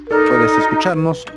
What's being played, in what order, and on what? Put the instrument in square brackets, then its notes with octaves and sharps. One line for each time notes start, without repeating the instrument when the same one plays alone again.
[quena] D#4 [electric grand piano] A4 D5 F6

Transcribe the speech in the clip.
puedes escucharnos